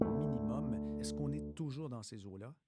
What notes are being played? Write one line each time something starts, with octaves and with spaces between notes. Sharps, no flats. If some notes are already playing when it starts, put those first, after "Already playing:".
D2 A3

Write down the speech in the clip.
minimum. Est-ce qu'on est toujours dans ces eaux-là?